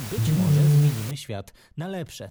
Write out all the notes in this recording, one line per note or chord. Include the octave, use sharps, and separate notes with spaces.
A2
D#3
F#3
D3